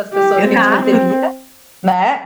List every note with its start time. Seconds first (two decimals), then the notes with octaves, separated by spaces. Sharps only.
0.14 G4
0.48 C4
0.83 C4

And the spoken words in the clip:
as pessoas Exato. que a gente recebia. Né?